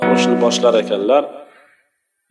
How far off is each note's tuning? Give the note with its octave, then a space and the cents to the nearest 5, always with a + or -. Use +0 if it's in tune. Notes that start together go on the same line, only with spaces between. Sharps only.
F#3 +20 B3 -15 D#4 +25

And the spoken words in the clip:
qurishni boshlar ekanlar